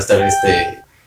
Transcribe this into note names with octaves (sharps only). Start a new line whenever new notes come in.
G5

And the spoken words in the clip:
estar, este,